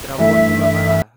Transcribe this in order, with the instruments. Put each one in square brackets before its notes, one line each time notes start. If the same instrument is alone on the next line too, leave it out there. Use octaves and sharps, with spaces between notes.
[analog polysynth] G2 E3 A3 [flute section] E5